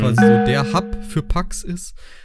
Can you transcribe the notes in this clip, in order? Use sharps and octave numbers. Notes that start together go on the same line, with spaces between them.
G#3 A#4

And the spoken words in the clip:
quasi so der Hub für Packs ist